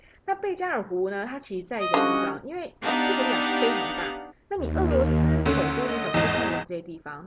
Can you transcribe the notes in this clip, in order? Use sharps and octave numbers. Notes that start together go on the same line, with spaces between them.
D#5
D3 F3 G3 C#4 F#4
B3 D4 D#4 G4 F5 F#5
D#2
D#3
D2 D3 C#4
D#5
G#1 E2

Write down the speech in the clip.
那贝加尔湖呢，它其实在一个地方，因为西伯利亚非常大。那你俄罗斯首都你怎么去控管这些地方？